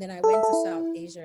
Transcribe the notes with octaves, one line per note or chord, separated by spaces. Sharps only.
A4
E5
A4
E4